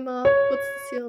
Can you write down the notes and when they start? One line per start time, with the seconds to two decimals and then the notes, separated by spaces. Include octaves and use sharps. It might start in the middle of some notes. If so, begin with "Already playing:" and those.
0.25 C#5